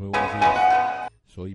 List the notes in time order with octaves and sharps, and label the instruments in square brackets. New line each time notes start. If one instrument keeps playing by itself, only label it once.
[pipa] C#3 G#3 B3 [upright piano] G#5
[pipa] C#3 G#3 B3 [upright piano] G#5
[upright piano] F#5
[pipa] C#3 G#3 B3